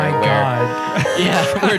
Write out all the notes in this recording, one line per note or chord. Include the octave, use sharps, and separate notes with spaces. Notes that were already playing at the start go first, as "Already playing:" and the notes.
Already playing: G#3 B3 D#4
A#4
B4
D4 F4 G#4 C5
C#5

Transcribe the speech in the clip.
my where god. yeah, where.